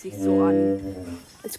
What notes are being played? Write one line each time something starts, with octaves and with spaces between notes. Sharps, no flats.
G#2
G2
G2
F#2
F2